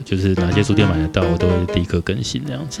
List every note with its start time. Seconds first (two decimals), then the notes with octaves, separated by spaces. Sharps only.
0.37 F3
0.51 C#3
0.71 D#3
0.79 C#3
0.93 D#3
1.22 F3
1.40 G#3
1.49 G3
1.68 G#3